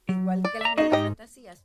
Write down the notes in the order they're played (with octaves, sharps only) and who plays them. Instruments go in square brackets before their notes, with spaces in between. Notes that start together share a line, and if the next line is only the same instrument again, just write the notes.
[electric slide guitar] F#3
[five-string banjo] D5
[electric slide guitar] E5 A#5
[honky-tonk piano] D#4 [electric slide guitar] F#4 G#4 D#5
[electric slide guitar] G#2 [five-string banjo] G4 D#5